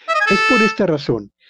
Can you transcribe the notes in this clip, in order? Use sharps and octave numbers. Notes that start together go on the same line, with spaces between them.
E5
D#5
G#5
A4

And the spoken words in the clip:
Es por esta razón